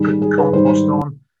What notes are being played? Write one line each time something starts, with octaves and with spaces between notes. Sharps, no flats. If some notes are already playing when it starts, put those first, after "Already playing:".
Already playing: G#2 D#3 G3 G#4
G#4
B4
G#2 D#3 G3 C5